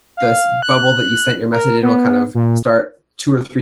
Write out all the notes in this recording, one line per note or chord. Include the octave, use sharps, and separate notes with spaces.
F5
F#6
A#4
B3
A#2